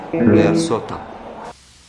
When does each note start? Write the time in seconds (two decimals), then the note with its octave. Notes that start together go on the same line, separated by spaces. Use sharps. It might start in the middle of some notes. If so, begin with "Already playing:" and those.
0.13 E3
0.20 A#2
0.26 G#2
0.33 E3